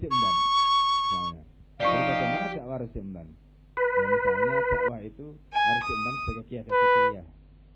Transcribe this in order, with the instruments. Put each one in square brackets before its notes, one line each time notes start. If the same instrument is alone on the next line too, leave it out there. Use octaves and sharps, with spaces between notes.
[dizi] C#6
[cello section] F3 D#4 [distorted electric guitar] G4 [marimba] D5 C#6 [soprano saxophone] F5
[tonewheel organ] B4
[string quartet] G#5
D#6
[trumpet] B4